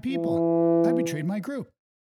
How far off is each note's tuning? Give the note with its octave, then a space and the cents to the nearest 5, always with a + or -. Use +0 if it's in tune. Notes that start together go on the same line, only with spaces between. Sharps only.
E3 +25